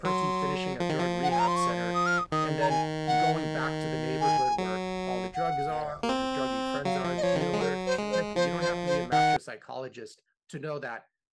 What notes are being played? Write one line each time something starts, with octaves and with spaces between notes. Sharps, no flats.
F#3 C6
F3
D#3
F3
F#5
G#5
A#5
C6
C#6
D#6
F6
D#6
D#3 D#6
A#5
G#5
F#5
G#5
F#3
F#5
A#3
C4
F#3 F5
F3
D#5
F3 C#5
D#3
F3
G#3
F#3 A#4
C5
G#3
C5
F3 C5
C5
C5
D#3 F#5